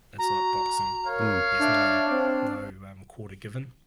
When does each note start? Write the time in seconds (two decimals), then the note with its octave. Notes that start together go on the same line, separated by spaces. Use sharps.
0.19 F#4 A#5
1.07 A#4 C#5 F5
1.59 D4 E5
2.09 C4